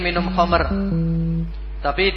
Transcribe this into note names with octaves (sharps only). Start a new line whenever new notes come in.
F#3
D2
G3
E3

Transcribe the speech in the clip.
minum khamr. Tapi